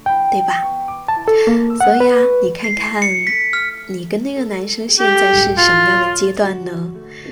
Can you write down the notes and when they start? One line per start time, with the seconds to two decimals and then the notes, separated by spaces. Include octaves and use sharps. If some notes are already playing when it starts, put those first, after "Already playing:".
0.06 G5
1.08 A5
1.28 A4
1.47 A#3
1.80 F#5
2.00 B4
2.64 C7
3.02 C#7
3.27 B6
3.53 F6
4.99 G4
5.58 F4